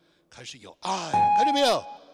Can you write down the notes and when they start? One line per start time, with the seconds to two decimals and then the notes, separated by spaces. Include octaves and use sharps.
1.14 G#5